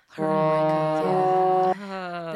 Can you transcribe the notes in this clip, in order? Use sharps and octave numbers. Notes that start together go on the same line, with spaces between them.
D#3
F#3